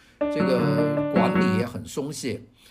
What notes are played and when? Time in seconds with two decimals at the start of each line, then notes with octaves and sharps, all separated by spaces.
0.21 D4
0.40 F#3
0.59 D3
0.78 D4
0.97 D4
1.16 F#3
1.35 F#3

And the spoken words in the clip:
这个管理也很松懈，